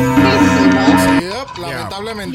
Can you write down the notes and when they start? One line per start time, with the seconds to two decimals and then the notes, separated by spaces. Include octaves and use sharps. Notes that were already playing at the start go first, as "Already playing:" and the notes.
Already playing: C3 B4
0.17 F#2
0.40 F#2
0.63 F#2
0.87 F#2